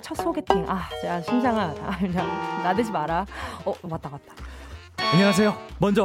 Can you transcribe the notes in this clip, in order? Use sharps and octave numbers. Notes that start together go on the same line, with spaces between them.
F#3
G4 B5
A#4 D#5 F#5
G#3 A5
F#7
E3 F3 G4 A#4 G5 A5
A3 F#4 C#6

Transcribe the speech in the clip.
첫 소개팅. 아, 자, 심상아. 아, 나대지 마라. 어, 맞다, 맞다. 안녕하세요. 먼저